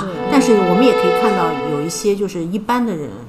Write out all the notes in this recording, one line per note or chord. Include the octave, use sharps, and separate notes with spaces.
B3 A4